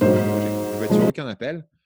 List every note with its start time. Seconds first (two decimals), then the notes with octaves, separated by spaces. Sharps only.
0.01 G#2 F#3 C5
0.90 F3 G#3